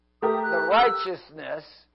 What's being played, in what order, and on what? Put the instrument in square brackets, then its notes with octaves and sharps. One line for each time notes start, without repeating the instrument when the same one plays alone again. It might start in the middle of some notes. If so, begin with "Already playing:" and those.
[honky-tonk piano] A3 G4 A#4 [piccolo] D#6
[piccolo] F#6
E6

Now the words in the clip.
The righteousness,